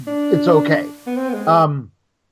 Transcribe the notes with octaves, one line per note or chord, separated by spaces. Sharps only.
D4
B3
C4
B3
G#3